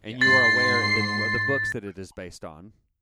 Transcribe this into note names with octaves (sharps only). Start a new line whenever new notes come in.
G#2 C6 A6 C7